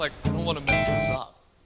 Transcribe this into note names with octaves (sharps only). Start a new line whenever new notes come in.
F2 D3 G#3
A#1 G#2 D#3 E5 G5
A1 G#2 D3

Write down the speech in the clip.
like, I don't want to mess this up.